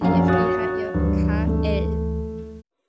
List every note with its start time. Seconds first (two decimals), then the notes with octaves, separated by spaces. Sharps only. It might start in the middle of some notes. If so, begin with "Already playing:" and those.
0.01 A#1 F#2 F5
0.28 F#4 C#5 D#6 F#6 A6
0.94 D2 G2 E3
1.47 A3